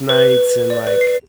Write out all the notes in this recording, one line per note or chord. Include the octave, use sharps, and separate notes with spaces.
B4
D5
B4
C7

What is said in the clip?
nights and like,